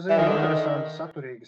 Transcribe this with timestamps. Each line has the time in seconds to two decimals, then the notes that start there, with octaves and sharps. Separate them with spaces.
0.10 E3
0.19 D#3
0.28 D3
0.36 D#3